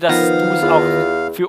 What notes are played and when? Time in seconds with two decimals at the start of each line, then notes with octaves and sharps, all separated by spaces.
0.09 D#3 F3 B3 F5 A#6
0.63 E2 F4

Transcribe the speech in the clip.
dass du es auch für